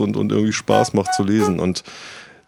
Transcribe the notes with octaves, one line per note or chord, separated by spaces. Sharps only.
F#5
F#5
G#4